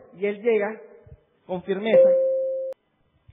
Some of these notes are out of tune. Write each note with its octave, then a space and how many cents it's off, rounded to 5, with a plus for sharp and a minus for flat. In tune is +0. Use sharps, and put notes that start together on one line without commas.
F4 +20 C5 +20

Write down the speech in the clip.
Y él llega con firmeza,